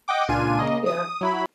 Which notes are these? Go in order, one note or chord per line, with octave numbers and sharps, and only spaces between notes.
D#5 F#5 G5 D6
C#2 A#2 D4 F4 G#5 D#7
C#3 A#3 D#5
D#6
F#3 E4 B5